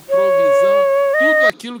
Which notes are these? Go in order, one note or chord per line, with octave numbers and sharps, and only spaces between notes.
C#5
D#5